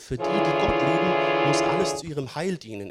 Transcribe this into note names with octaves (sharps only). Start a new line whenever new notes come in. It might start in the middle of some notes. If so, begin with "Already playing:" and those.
D3 E3 E4 F4 G#4 C#5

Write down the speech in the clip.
Für die, die Gott lieben, muss alles zu ihrem Heil dienen.